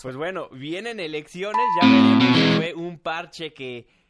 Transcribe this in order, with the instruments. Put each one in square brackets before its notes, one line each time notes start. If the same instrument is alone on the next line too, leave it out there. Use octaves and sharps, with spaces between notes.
[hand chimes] A5 B5
[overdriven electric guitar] A2 [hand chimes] C4
[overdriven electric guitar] B2
E3 G#3